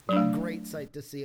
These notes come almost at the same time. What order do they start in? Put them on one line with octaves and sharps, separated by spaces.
F#3 D4 A3